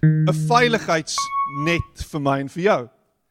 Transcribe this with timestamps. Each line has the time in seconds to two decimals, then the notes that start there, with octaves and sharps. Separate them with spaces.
0.03 D#3
1.18 C#6